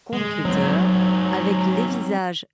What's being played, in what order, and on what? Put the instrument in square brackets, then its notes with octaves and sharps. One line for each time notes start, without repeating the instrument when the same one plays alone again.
[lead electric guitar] G#3
[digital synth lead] F#3 [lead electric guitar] C4 D#4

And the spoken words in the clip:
compte Twitter avec les visages